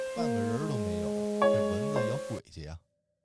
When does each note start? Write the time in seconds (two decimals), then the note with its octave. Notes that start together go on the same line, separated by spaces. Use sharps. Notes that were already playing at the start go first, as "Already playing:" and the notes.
Already playing: C5
0.17 A#3
0.59 G#3
1.42 C#5
1.96 C5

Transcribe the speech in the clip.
半个人都没有，这蚊子咬鬼去呀！